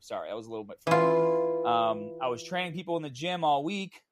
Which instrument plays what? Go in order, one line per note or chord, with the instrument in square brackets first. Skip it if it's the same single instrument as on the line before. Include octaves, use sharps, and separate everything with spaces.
[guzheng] E3 F4